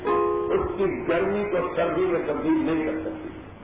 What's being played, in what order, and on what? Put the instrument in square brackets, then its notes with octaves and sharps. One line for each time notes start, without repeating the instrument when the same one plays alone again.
[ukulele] F4 G#4 B4